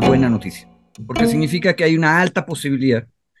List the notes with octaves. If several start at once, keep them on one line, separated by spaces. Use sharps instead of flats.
A#1 F2 B3 C#4 B4
A#3 E4